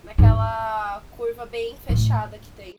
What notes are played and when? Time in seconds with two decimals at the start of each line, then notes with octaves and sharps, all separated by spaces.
0.18 G#2
1.89 A2